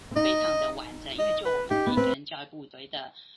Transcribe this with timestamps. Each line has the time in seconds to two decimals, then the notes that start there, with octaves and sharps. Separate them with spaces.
0.11 C4
0.16 D#4 D#5
1.19 D#5
1.45 B4
1.71 D#4 G4
1.87 B3
1.97 C4 B4